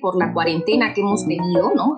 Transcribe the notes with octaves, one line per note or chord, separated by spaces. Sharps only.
A#1
B4
D4
D7
B1
D#3
A#5
C#5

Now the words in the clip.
por la cuarentena que hemos tenido, ¿no?